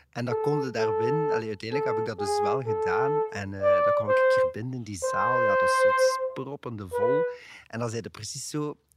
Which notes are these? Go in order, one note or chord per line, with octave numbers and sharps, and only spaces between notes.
A4
A4
A4
G#4
A4
D5
C5
C5
B4